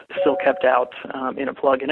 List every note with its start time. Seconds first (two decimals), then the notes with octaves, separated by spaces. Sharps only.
0.17 C#5
0.22 F#5
0.26 C5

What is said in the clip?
still kept out um, in a plugin.